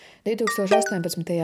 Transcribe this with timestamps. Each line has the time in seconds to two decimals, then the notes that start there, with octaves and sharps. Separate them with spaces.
0.47 D6 A#6
0.71 G4 D#5 G5
0.86 F#6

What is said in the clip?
2018.